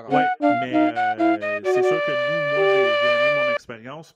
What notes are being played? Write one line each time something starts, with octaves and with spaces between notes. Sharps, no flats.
C4 F#5
D4 F5
D#4 F5
F#5
E4 F5
D#5
F#4 D5
D#5
D5
G4